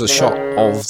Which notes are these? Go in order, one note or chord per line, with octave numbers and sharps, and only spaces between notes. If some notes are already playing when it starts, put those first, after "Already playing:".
C#3
D#3
C#3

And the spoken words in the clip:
a shot of